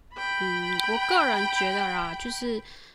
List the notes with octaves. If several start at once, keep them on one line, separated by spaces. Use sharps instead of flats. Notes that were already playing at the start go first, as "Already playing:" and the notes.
G5 B5